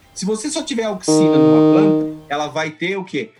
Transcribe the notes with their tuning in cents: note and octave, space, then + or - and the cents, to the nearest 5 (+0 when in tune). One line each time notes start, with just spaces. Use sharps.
D#3 -5